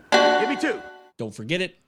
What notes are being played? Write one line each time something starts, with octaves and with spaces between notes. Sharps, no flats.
D4 F#4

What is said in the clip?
give me two. Don't forget it.